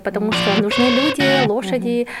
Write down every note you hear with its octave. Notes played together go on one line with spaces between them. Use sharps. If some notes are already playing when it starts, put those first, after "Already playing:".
F3 D5
C5 C#5
D2 F#4